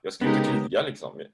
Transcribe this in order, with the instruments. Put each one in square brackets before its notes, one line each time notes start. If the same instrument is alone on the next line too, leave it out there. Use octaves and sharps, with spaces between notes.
[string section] C#3 G#3 D#4 G4 A#4 [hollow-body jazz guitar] B3